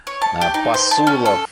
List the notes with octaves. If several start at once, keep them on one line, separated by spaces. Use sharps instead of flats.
C#5
A5
G4
D#4
C5
A5
C#4
A4